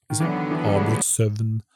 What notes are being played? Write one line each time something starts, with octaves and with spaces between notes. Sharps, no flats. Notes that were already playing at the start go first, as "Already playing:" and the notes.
D#3
D3 E3 F#3 B3
D#3
E3
G3
G#3
A3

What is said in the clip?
liksom. Avbrutt søvn.